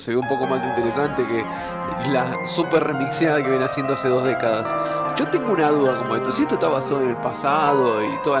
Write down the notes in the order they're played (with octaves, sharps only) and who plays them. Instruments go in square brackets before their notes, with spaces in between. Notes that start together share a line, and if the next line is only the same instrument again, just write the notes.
[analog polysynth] A#2 [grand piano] G#5 G#6
[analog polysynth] F#3 [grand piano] G5 G6
[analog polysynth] A#2 [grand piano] G#5 G#6
[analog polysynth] G#3
C#4
G#3
F3
C4
F3
[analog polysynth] D#3 [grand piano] B5 B6
[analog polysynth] F#3
[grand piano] C6 C7
[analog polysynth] D#3
[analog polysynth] C#3 [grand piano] F#5 F#6
[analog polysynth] C#3
[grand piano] F5 F6
[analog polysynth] C#3
[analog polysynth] C4 [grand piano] E5 E6
[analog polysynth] C4 [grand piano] D5 D6
[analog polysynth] C4 [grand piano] D#5 D#6
[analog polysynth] G#3 [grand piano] E5 E6
[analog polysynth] B2 [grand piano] E5 E6
[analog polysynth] E4 [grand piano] F5 F6
[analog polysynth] D#3 [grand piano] E5 E6
[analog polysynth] D#3 [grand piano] D5 D6
[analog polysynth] C4 [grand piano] D5 D6
[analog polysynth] D3
C4
G#3
C3
C4
C4
A#3
C3
A#3
G#3
D#3
G#3
[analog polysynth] F#3 [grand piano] C#5 C#6
[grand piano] A#5
[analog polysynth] F#3 [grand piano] B4 B5
[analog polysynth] F#3 [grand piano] C5 C6
[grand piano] B5
[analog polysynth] D#4 [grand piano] C5 C6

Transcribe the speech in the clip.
se ve un poco más interesante que la super remixeada que viene haciendo hace dos décadas. Yo tengo una duda como esto, si esto está basado en el pasado y toda